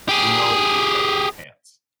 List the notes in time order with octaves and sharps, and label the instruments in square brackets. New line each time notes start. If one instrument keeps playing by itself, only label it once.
[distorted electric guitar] G4 G#4